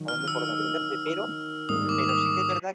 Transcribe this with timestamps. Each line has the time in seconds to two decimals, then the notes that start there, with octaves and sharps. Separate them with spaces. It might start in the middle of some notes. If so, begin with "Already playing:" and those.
Already playing: D#3 F#3
0.08 F6
0.28 E6
1.69 G#2 D#3 G3 A#3 D#4 D#6
1.89 D6
2.09 D#6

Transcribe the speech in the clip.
sabes ni por dónde meterte, pero, pero sí que es verdad